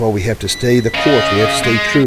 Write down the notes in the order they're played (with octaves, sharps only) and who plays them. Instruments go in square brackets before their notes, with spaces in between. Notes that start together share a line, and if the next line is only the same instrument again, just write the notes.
[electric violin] B6
[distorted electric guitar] C#3 [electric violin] D#5 D#6
[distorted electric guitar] G#3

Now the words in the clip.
why we have to stay the course. We have to stay true.